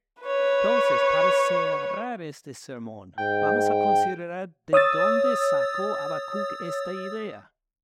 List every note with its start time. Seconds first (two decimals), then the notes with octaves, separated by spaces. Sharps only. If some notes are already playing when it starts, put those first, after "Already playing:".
0.23 B4 C#5
3.18 G#2 G5
4.73 C#5 D#6 E6 A6